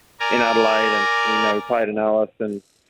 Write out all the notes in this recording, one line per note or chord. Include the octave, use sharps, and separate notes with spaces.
A#4 D5 G#5 A#5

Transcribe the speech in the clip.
in Adelaide, and we know we played in Alice and